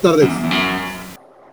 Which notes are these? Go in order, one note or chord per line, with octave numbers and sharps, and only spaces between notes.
F#2
E2
E2
F#2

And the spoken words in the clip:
tardes.